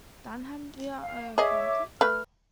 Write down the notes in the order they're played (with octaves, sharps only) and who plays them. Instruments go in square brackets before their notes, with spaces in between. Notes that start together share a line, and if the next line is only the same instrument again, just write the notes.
[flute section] F5
[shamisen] G#4 D#5 [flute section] C#5 E5 D6
[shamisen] A3 B4 [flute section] F6